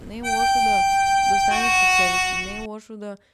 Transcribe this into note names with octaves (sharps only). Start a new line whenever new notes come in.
G5
F#4